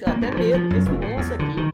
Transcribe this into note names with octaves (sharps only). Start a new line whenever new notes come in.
A#3
G2
F3
F3
F#2
F1
A2
E2
D3
D#3